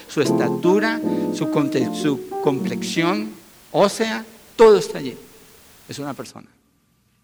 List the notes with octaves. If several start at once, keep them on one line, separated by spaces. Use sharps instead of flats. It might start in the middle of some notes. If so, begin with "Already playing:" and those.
C#3 F3 A3 C4 E4
D#4
A2 F3 G#3 B3 D4
D#4
F3 A3 D4 F4
F#4
G4
F#4
A2 F#3 A#3
D#4